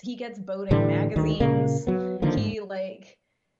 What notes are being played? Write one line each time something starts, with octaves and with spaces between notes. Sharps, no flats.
A2 D3 E3 G3
D2 D#3
A#2 C#3 A#3
F#3 B3
D3 D#3 F3 A#3
G#2